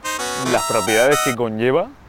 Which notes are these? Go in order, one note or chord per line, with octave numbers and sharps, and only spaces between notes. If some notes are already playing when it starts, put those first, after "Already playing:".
D#4 C5
B3 C#4 F#4
E3 F3 A3
E5 A#5
F#5 G5
D#5 F#5 E6